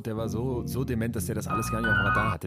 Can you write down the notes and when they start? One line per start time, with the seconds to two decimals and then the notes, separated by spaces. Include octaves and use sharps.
0.16 D#2 C#3 F3 A#3 F4
0.50 D#2 C#3 F3 A#3 F4
0.83 F2 C#3 F3
1.16 F2 C#3 F3
1.50 A#1 A#2 F3 D#6
1.82 A#1 A#2 F3 F#6
1.95 F6
2.06 D#6
2.16 D#3 F#3 C#6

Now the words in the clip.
der war so, so dement, dass der das alles gar nicht auf dem Radar hatte.